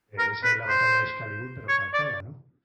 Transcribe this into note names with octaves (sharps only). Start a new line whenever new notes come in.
A#4
B4
C5
C#5
D5